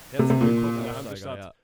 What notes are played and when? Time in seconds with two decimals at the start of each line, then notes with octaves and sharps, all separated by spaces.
0.19 C3
0.30 C3
0.41 A#2